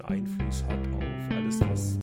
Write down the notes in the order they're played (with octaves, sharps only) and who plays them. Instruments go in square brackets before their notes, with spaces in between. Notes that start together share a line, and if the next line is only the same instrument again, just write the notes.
[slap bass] G3
C2
C2
C3
A3
G2